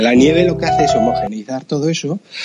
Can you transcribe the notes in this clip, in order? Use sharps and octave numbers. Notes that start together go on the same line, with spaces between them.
C2 C3 E3
F#5
F5
E5